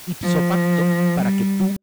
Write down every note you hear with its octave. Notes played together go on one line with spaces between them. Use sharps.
F3
G3